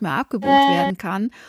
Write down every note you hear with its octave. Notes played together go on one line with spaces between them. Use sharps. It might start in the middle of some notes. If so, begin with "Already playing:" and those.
C#4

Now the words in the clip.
mehr abgebucht werden kann.